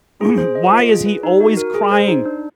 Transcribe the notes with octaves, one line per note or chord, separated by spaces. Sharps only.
G#4
C5
D#5
F4
G#4
B4
D#4
F#4
A#4
G#4
C5
D#4
D4